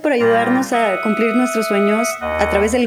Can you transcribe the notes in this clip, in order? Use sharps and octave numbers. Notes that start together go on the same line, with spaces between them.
A#2 G3 F4 A#6
E5 F#5 D#6
D#2 D#5 F#5